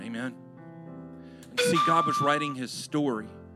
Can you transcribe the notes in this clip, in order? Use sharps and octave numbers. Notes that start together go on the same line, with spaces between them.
B4
D6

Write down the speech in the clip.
Amen. And see, God was writing his story.